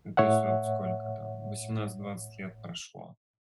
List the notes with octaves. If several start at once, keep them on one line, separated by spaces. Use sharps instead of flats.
A2 C#5 E5 F#5